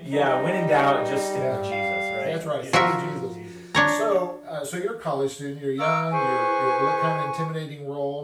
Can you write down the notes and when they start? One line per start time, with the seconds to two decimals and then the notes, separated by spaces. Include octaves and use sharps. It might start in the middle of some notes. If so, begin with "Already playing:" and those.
0.13 G3 D#4
1.72 F5
2.73 F3 F#4 A#4 E5
3.75 D4 C#5 A#5
5.80 F5 A#5 C#6 D6 E6 F6
6.12 E4 G#4 B4 C5 G#5 C#6